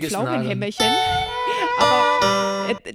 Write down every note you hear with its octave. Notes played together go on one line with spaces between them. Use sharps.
A4 F#5
B4
D4
G3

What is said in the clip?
Pflaumenhämmerchen. Aber äh,